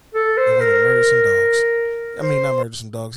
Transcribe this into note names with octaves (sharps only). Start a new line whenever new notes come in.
A4
C5
A#4
C5